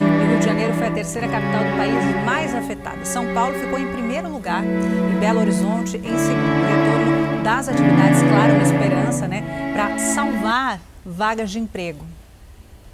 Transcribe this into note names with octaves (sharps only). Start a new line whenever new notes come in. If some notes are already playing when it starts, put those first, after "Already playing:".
Already playing: E3 G3 D4
C#3 G3 C#4 F#4
F#3 C#4 G4 C#5
F#3 A3 E4 B4
D3 A3 C#4 E4
C#3 E3 B3 D4
A3 C#4 E4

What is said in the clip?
E o Rio de Janeiro foi a terceira capital do país mais afetada. São Paulo ficou em primeiro lugar e Belo Horizonte em segundo. O retorno das atividades, claro, uma esperança, né, para salvar vagas de emprego.